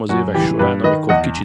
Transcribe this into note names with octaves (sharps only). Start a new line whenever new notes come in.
F#2 F#4
E3 G4
G2 G4 B4
D#3 B4 D#5
E2 D#5 F#5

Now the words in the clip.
az évek során, amikor kicsi